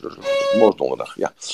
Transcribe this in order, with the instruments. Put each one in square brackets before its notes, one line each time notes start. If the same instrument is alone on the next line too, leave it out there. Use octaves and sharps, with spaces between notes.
[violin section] C#5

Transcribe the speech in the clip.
morgen is donderdag, ja.